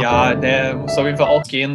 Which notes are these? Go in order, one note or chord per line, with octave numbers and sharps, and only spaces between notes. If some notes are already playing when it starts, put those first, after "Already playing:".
G#1 F#2 D3 D5
E5
E5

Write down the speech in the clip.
Ja, der muss auf jeden Fall auch gehen.